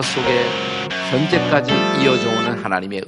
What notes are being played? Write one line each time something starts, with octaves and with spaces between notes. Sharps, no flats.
C#2 F#3
A#4 C5
F#2
B2 D4
F3 G3 A3 A4